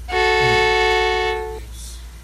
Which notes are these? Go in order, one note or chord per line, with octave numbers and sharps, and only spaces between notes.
F#4 A4